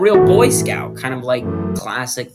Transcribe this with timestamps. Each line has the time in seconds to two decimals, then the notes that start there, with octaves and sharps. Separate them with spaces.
0.14 A1 G2 E3 A3 F#4
1.40 F#2 E3 A3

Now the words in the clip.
real Boy Scout, kind of like classic